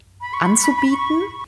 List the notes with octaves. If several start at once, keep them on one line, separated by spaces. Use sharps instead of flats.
B5
C#6
B5
B5
B5
C#6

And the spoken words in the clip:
anzubieten.